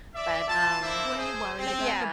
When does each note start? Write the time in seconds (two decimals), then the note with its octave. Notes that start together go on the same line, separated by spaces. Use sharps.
0.14 D5 E5
0.47 F4 A5
0.81 A#3 D4 E4 C5 E5
1.16 G#4 C5
1.58 C4